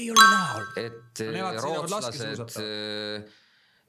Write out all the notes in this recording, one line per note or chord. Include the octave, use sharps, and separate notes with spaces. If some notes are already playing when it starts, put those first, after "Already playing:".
C#6 E6 G6